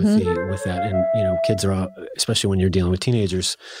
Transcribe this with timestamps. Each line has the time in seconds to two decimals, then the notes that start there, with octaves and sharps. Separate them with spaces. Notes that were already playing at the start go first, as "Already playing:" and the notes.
0.19 A#4
0.24 A4
0.35 C5
0.47 C#5
0.60 C#5
0.75 F5
0.92 E5